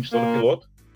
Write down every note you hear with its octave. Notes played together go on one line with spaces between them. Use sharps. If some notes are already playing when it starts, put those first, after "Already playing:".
A#2 A#3